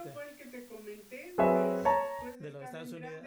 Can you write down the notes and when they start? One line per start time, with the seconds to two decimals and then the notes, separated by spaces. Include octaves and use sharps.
1.38 F#3 C4 G#4 B4 C#5 E5
1.85 C#5 A5 A#5